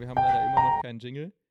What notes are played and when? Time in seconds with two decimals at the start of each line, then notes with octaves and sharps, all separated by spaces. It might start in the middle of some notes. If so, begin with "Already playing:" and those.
0.17 G5
0.57 A#5